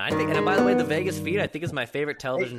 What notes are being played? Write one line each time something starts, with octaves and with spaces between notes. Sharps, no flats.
G2 D#3
G#3
B3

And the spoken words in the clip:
I think, and by the way, the Vegas feed I think is my favorite television